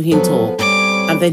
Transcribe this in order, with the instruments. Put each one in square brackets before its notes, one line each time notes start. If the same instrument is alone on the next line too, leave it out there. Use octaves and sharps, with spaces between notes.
[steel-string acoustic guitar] F3 G#3 B3 [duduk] F#3 [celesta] A4 C5 A5
[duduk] G3 [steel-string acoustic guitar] C4 C#4 C#5 [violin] D6